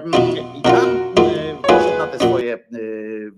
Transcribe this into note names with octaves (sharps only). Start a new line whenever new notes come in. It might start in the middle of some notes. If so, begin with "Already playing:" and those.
B2 F#3 C#4 F4
B2 F#3 C#4 F4 F#4 A#4
G#2 F#3 A#3 F4
C#5
G#2 F#3 A#3 F4 G#4 B4
A#2 F#3 C#4